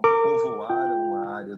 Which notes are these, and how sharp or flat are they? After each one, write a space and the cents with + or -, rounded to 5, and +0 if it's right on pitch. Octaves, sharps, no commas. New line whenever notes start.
A#4 -30 D6 +0
F4 +0 G5 +0